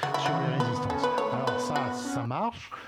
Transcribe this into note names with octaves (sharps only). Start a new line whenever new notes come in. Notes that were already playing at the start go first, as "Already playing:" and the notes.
C#3 F#4
C#3 E4
F#4
E3
D3
B3 B4
B3
C#4 A4
B3 B4
B3
A3 C#5
B3
B4
F#4
C#4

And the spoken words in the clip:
sur les résistances. Alors ça, ça marche,